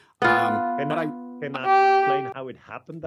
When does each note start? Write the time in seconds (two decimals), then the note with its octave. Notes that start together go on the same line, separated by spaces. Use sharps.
0.22 B3 F4
1.66 G4